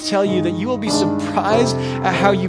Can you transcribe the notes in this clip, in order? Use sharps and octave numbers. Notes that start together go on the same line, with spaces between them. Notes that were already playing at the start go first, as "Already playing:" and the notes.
Already playing: D#4
G2 D#3 G#3
G2 D#3 G#3 D4
F2 C3 G3
F2 C3 G3 C4